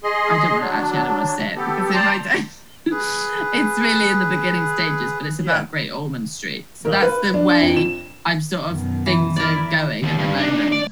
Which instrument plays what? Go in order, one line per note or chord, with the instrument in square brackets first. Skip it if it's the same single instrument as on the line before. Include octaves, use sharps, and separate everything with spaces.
[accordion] G#4 D#5 C6
F#3 D4
B3 G4 A4
D5 G5 A5 A#5 C6
[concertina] G#4 B4
[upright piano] A#4
B4
D4
F2
E7
[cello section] F#2 B2 D#3
[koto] E3
[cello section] E4 [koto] A#4 D5
[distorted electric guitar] D#2
G2
D4 D#4
D5